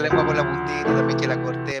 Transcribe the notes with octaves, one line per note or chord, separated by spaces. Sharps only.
D2 C#3 F3
C3 E3 A3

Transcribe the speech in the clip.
lengua por la puntita también, que la corté,